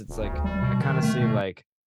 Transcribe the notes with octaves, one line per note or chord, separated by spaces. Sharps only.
D#1
D2
G3
B2
D#3
A3
B2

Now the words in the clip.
It's like I kind of see like